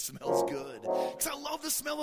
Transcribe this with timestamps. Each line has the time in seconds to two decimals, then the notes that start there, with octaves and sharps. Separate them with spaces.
0.23 F#2 F3 A#3 C#4 F4
0.84 A2 F#3 C4 D#4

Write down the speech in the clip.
smells good because I love the smell